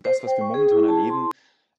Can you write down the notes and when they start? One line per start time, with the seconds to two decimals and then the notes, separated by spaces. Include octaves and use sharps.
0.05 C5
0.27 G5
0.41 C#6
0.54 G#4
0.72 E4
0.88 A5
1.10 C6